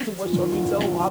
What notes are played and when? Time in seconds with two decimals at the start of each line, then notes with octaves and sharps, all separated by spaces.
0.25 E2 E3 F4
0.38 D#2 D#3
0.52 D2 D3
0.65 A2
0.78 B1 B2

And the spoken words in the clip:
to her, Shorty know how